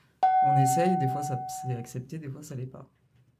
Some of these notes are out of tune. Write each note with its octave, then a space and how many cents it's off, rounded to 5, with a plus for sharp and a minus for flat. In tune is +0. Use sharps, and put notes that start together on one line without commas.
F#5 +25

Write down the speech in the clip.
On essaye, des fois ça c'est accepté, des fois ça l'est pas.